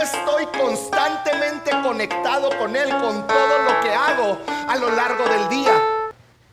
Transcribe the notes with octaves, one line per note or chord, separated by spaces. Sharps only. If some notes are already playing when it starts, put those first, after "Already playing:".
Already playing: C#4
F3
C#3
G4
E4
C#4
F3
F3
C#4
A3
E3
E4
D4
A3
E3
A4